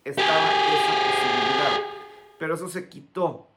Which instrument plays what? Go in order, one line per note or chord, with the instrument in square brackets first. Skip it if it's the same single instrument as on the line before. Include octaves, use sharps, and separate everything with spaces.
[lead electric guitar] G4 G#4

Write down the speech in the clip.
Estaba esa posibilidad. Pero eso se quitó.